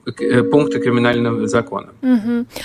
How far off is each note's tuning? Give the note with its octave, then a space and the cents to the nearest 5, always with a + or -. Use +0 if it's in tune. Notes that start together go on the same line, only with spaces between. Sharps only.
A#3 -35 C#4 +0 A#4 +30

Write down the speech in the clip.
э, пункты криминального закона. Угу.